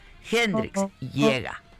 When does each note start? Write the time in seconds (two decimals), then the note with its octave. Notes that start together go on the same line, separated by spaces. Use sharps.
0.53 A3
0.76 G3
1.22 A3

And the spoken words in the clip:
Hendrix llega,